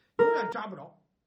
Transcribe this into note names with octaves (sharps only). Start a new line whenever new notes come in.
A#4